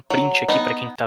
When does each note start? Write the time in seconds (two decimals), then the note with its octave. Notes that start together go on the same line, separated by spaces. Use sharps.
0.10 F#3
0.48 B3 D#4